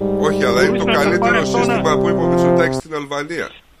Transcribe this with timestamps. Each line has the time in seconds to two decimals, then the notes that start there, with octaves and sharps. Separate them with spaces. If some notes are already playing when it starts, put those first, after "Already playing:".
Already playing: G#2 G3
0.59 A#2
1.39 C3
2.19 F3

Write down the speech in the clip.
Όχι, αλλά είναι μπορούσε το να τα καλύτερο πάρει αυτό να- σύστημα που είπε ο Μητσοτάκης στην Αλβανία.